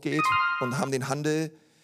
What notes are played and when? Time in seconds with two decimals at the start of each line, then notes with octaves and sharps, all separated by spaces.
0.12 A#6
0.19 D#6
0.25 C6
0.32 F6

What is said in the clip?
geht und haben den Handel